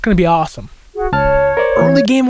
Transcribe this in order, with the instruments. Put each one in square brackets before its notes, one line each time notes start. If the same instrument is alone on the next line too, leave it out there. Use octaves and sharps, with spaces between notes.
[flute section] F#4 G#4
[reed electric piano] C#2 A5 F6 [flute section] C#5
[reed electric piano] A#4 C5 D5
E3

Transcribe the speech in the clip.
going to be awesome. early game